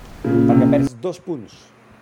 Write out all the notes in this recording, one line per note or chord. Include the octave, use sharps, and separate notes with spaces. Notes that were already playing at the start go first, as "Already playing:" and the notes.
A#2 C#3
C3